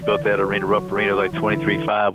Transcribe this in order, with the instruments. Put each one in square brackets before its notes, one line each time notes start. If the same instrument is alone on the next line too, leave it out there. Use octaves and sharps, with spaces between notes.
[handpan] E3 [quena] D5
[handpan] D3
[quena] B4
[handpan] F#3 [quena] G4
[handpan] F#3 [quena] F#4
[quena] G4
F#4
[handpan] E3 [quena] E4
[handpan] D3
E3